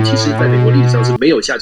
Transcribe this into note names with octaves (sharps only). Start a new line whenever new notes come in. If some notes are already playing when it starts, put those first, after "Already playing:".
Already playing: A2
B2